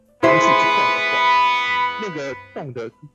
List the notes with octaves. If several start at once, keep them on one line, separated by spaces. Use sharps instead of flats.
G#3 B3 E4 C5 B5